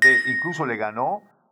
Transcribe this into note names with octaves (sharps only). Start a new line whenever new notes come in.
A#6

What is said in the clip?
de, incluso le ganó